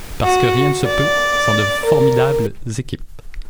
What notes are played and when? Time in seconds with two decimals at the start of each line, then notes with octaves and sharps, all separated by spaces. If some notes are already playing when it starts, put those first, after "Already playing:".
0.24 F#4
0.85 D5
1.86 A#4